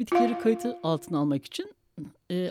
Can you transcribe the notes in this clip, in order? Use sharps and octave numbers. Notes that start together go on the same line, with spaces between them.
F4 F5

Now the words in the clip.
bitkileri kayıtı altına almak için e,